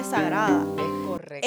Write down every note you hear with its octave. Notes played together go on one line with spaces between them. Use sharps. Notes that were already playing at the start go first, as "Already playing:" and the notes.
Already playing: G3 C4
D#3
G2
C4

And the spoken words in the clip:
es sagrada. Es correcto.